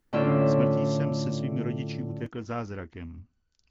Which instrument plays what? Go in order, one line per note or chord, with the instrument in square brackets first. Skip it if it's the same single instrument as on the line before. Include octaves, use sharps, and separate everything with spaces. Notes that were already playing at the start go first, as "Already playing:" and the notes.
[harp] A2 D3 C#4 D4 F4 E5